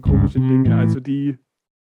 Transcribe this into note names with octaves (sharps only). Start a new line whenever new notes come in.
G#1 C#2 G2
C3
A2 E3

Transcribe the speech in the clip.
komische Dinge. Also die